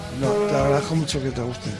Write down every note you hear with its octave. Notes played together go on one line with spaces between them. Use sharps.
G#3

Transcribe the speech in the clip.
No, te agradezco mucho que te guste.